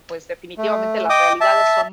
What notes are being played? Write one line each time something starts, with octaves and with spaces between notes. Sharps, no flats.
A3
D#5 G5 D6 D#6
E5 A5